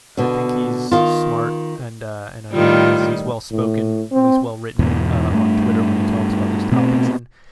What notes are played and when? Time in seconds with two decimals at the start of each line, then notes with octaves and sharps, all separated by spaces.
0.17 B2 D3
0.91 D#3 F4
2.52 A2 D#3 G3 F4
3.51 A2
4.12 C4
4.79 E2 G#2 B2 E3
5.32 G2 A3
6.72 B2 A3 B3 C4